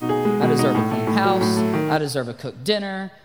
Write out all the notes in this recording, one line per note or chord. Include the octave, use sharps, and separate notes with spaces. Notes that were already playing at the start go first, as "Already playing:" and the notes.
Already playing: B2 D#4
G#4
G#3
B2
D#4
A2
A3
A2
F#3
A2
A3
D#3